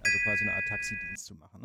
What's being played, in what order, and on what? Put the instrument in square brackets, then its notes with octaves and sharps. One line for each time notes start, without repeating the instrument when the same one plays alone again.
[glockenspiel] G#6 B6 D#7